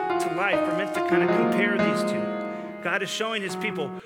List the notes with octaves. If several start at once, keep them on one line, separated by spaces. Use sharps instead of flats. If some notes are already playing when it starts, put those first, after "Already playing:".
Already playing: F#4 G#4
F4
D#4
F4
F3
F#3
G#3
A#3
G#3
F#3
F#3